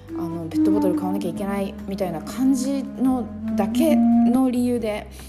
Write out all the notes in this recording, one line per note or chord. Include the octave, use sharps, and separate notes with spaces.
E4
D#4
D4
D#4
D4
A3
G#3
A3
G#3
A3
B3
A#3